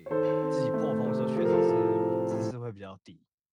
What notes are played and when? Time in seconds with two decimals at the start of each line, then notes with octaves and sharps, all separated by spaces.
0.06 C#5
0.10 D#3 A4 C5
0.42 C4
0.74 A3
1.05 C3
1.36 F3 A4
1.45 A#4
1.53 F4 A4
1.67 A2
1.99 C4
2.30 A2